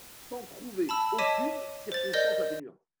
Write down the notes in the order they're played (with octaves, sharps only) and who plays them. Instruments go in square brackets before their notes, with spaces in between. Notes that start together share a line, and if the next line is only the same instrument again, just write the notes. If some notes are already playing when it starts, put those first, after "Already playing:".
[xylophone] A5 B5 E6
C#5 D#5 A5 D6 B6 D#7
C5 A6
A#4 D5 D#5 G6 A#6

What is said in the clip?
sans trouver aucune circonstance atténuante.